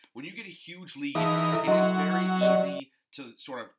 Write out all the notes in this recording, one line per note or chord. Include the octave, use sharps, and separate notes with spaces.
E3 D#4 G#4 F5 A5
E4 A4 E5
F#3 F#4 D#5
G4 D5 D#5